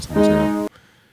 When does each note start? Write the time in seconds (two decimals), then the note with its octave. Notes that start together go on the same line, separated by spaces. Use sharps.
0.15 G#3 D#4